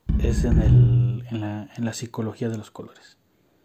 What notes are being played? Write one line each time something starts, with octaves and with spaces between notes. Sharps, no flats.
D3
D3
D#3
D#3
B2